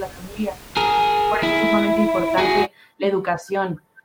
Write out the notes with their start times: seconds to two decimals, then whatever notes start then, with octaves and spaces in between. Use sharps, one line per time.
0.77 G#4 A#4
1.43 E4
2.38 F#4 G#4